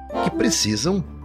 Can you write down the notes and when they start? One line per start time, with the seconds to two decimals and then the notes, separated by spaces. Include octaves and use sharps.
0.13 A3 C4 F4 A#4
0.33 E4